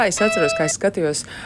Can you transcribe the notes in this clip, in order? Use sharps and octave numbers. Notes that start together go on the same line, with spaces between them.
E5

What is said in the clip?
Es atceros, kā es skatījos,